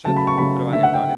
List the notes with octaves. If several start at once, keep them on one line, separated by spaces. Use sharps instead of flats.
C#3 F#3 A3 A5
B5
C#6
C#3 F#3 A3 B5
D3 A3 E5
F#5
G5